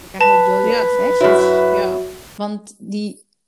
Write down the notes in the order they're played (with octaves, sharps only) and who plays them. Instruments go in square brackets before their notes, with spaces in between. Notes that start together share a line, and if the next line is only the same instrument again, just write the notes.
[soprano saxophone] B4 [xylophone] A5
[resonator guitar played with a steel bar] F#2 E4 [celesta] F#4 C#5 E5